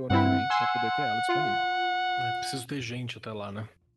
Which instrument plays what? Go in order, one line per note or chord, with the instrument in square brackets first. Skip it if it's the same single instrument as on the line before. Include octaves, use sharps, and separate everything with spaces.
[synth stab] G2 C4 E4 [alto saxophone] F#5
[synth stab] G#5 C6 E6
F4